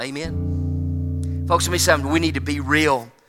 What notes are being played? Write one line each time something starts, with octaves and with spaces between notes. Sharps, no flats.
F2 D3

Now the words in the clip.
Amen? Folks, let me say something. We need to be real.